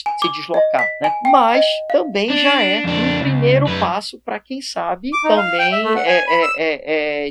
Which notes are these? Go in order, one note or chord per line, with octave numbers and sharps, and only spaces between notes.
G#5
D6
D#5
B6
G#5
G5
D#5
F5
D4
F2 D4
C#2
F#2 B4
D6
D#4
F5
G5
E5
A3
F#5
G#5
B5
E6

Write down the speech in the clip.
se deslocar, né? mas também já é um primeiro passo para quem sabe também é, é, é, é,